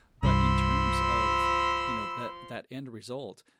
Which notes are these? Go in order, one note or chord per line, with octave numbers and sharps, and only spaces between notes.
C2 G2 F3 B5 C6 E6